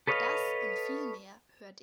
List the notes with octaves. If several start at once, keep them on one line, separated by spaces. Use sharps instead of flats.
A4 B4 C#5 D#5 F5